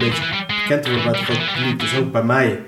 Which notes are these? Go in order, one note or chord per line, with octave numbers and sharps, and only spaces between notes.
G#3
E3
E3
G3
G#3
E3
G3
D#3
E3
G3
E3
D#3
E3